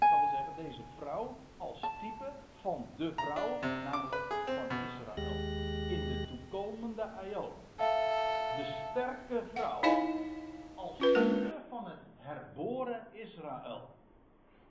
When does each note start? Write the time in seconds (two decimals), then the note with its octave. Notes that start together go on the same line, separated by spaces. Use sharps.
0.02 G#5
1.83 A5
3.18 A#5
3.36 D4
3.63 C3
3.93 D6
4.13 B4
4.31 G#4
4.47 C4
4.70 B2
5.17 D#2 G#3 G4 F#6 A#6
7.80 A4 E5 F5
9.56 F#5
9.83 D#4 E4 C#5 D#5 F5 G#5
11.00 C#4 F4 B4
11.15 G#3 A#3 D4 A#4